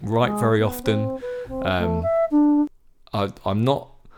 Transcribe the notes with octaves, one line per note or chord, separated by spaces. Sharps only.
G#3
B3
C4
B4
C4
A3
E5
D4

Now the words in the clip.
write very often. Um, I, I'm not